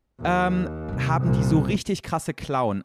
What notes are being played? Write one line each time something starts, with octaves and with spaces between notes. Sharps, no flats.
D#2
G2 C3
C2 A#2